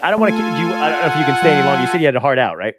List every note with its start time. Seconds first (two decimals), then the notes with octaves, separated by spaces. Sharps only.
0.18 A3 F4 A4 G#5
0.86 F#5
1.42 F#3